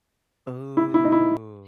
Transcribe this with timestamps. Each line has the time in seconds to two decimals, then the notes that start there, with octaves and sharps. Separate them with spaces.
0.77 E4
0.94 E4
1.05 D#4
1.12 E4